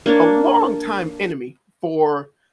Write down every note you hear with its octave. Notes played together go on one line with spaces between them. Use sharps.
A#3 D4 C#5 D5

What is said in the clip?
a long-time enemy for